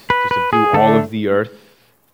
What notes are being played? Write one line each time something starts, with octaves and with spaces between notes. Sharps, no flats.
B4
B4
G#4
D3 A3 D4 A4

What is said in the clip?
to subdue all of the earth,